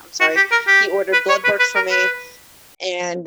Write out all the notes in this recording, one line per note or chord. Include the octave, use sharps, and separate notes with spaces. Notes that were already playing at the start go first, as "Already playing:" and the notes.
F#4
G4
A#4
G4
B4
C#5
B4
B4
A#4
B4